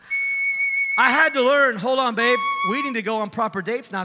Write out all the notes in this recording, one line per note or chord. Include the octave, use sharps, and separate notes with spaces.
C#7
C#6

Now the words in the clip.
I had to learn, hold on, babe, we need to go on proper dates now